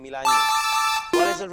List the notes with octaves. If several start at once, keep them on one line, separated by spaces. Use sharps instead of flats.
A5 D6 E6
F4